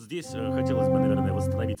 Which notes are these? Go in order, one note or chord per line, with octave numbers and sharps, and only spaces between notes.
F#1 F#2 C#3 C4